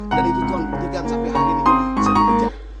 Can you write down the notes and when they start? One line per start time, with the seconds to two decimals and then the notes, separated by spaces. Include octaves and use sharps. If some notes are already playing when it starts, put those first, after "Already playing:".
Already playing: G#3
0.11 C3 F#5 A#5
0.42 C#2
0.73 C#3
1.05 A#3
1.34 C#3 A#5 C#6
1.66 C4 C6 D#6
1.97 G#2 C#6
2.06 D#6
2.15 A#5 C#6
2.28 A#3